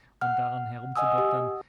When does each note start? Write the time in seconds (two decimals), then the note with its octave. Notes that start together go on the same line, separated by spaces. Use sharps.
0.21 F#5 F6
0.96 D#5 F#5 G#5 D#6 E6
1.18 G4